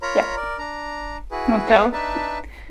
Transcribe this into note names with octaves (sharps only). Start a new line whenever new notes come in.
F4 A#4 C#5 A#5 B5
A#4 D5
D4 A#5
E4 F#4 G#4 B4
B3
D4 D#4 B4 E5 A5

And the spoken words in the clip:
Nu, tev.